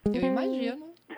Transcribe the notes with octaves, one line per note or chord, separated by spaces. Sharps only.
G#3
B3
C4